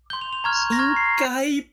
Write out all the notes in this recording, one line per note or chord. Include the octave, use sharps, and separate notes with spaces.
C6 G6 G7
F7
F7
A#5 C#6 F6 G#6
G6
A#6
A#5 C#6 F6 G#6
C7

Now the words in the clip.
应该